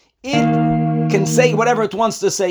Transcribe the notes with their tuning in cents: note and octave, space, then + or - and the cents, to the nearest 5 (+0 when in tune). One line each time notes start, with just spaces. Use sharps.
D#3 +20 A#3 +0 F5 +0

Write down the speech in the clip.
it can say whatever it wants to say.